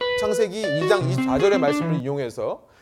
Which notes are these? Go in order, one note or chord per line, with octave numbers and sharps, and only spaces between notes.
B4
D5
F#4
C3
C4
G#4
C4
D4
E3